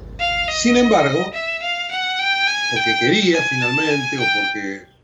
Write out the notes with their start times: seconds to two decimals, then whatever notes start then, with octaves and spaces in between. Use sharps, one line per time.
0.20 F5
0.49 D#5
1.34 E5
1.62 F5
1.91 F#5
2.19 G5
2.47 G#5
2.76 G5
3.34 G#5
3.62 A5
3.90 G#5
4.20 G5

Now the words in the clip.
Sin embargo, porque quería finalmente, o porque